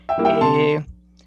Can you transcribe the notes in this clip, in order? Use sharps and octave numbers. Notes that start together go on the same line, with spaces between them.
E5 G5
G3 A#3 E4
E5 G5
C3 A5 C6